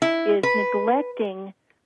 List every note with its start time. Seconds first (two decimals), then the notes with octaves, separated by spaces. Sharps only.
0.02 E4
0.43 B4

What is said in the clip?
is neglecting